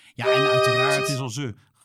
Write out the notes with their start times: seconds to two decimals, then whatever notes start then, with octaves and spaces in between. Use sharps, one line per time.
0.24 G4 D#5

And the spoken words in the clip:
Ja, en uiteraard... Dus het is al ze.